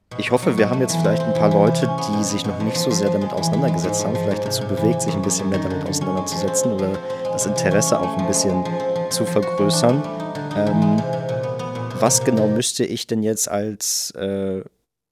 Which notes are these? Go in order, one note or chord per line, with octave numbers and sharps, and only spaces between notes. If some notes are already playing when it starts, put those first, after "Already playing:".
B2
B2
F#3
B2
A3
E3
C4
C4
E3
E3
C3
C#4
B3
B2
B3
B2
F3
F3
F3
F3
G#3
E3
E3
G#3
G#2
F3
F3
G#2
C3
C3
E3
E3
F#2
F#2
F#2
D#3
D3
D3
C#4
G#3
F3
C4
C4
F3
C4
C4
G#3
C3
E3
C#4
C#4
A3
F3
G#3
G#3
F3
C4
F3
C4
F3
F#4
E3
D4
A3
G3
D#4
D3
D#4
E3
G#3
C3
C3
A#2
B3
B3
A#2
C3
A#3
C3
D#3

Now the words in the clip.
ich hoffe, wir haben jetzt vielleicht ein paar Leute, die sich noch nicht so sehr damit auseinandergesetzt haben, vielleicht dazu bewegt, sich ein bisschen mehr damit auseinanderzusetzen oder das Interesse auch ein bisschen zu vergrößern. Ähm, was genau müsste ich denn jetzt als äh,